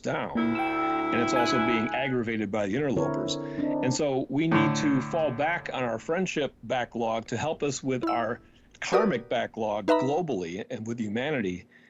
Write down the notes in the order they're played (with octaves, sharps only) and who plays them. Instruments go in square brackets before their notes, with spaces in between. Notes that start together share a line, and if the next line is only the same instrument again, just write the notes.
[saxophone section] D2 E4 [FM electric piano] A#2
[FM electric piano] G5 E6
G#5 F#6
[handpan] D3 C4 E4 A#4 C#5
C4 D4 D#4
[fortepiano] A2 D3
[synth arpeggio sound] E4 E6
F#4 G4 A#4 B4 D5 D#6
D#4 B4 E5 A#5 B5